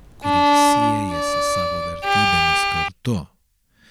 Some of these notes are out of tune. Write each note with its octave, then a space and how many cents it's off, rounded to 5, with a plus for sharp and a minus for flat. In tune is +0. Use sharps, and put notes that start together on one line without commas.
D4 -25
D5 -25
G4 +25